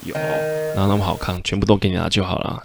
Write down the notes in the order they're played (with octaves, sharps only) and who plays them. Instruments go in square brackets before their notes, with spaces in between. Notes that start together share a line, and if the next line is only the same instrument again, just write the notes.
[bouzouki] D#3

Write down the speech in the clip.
有，然后那么好看，全部都给你拿就好了。